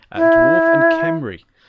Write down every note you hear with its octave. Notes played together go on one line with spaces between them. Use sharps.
E4